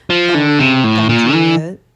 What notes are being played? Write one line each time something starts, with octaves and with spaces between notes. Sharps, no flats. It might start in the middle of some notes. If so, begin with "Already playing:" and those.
F3
D3
C3
A2
A#2
E3